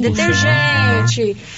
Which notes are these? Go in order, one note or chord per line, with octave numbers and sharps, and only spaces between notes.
F4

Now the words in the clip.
Detergente,